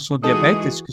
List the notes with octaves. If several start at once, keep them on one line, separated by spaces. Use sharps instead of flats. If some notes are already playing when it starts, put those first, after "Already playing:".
E3 G#3 D#4 F#4 G#4 A4 D#6